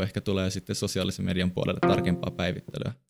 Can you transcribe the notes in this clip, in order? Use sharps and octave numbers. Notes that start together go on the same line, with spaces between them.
C3 F3